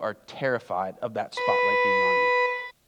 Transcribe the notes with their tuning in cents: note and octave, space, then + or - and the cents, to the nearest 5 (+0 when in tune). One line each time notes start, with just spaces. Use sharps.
B4 +0